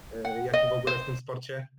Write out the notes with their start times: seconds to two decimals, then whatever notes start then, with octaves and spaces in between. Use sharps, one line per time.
0.25 F#5
0.53 D#5
0.87 C5